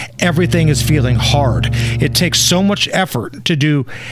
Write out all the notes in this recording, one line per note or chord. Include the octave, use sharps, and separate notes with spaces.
C#2 A#2